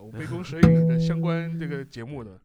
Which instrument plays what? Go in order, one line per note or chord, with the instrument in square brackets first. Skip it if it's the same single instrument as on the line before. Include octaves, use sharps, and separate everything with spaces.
[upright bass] E3 E4